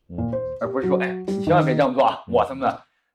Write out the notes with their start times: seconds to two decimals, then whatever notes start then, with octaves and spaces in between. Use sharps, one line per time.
0.18 A#2
0.33 C5
0.63 G4
0.83 F#3
1.28 G3
1.47 D#3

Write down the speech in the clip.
嗯而不是说，哎，你千万别这样做啊，嗯我怎么的，